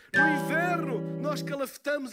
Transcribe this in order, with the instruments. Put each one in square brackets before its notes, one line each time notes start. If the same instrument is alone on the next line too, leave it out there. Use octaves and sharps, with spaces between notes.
[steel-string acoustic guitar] E3 G3 C#4 [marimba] G#5 G6 A6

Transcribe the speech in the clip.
No inverno, nós calafetamos